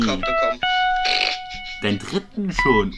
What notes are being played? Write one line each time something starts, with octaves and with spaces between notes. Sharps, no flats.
E5
F#5
B5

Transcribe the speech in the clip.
Kopf bekommen. Deinen dritten schon.